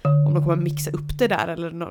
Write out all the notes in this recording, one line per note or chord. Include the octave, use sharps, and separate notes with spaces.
D3